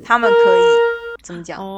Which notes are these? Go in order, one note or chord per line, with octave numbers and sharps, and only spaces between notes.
A#4